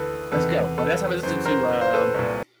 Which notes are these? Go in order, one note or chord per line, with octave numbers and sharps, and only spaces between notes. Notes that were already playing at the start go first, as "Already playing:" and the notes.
Already playing: D2 E3 A4 B4
E2 C3 D#3 A4 B4
A4 B4
F#2 C#3 E3 C5
A#4 C5
B4
C5
A4 B4
C2 A#2